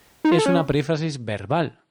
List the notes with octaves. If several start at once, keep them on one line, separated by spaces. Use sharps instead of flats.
D#4
F4
A4
C#4